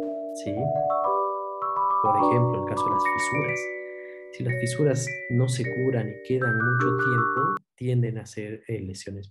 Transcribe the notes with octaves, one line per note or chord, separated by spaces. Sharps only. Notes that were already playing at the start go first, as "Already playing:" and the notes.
Already playing: D4 A#4 D5 E5
D5
F#5
E5
D5 F#5
C#6 E6
G4 B4 D5 B5 D6
C#6 E6
B5 D6
B5 D6
G5 B5
D4 F#4 B4 D5 A#5 C#6
B5 D6
B5 D6
A#6 C#7
A#6 C#7
F#4 B4 D5 D7
C#7
B6 D7
F#4 C#5 A#6 C#7
B6 D7
D4 G4 A#4 D5 A#6 C#7
E6 G6
D6 F#6
D4 G4 A#4 C#6 E6
D6 F#6
C#6 E6
C#6 E6